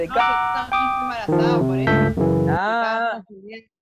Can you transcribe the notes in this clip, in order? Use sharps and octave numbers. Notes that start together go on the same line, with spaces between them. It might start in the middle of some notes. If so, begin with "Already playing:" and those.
F#5 A#5 D6 E6 F#6
G5 D6 D#6
D#3 F3
C3
C#2 G2 A3 A4 G6 B6
F#2 C#3 E3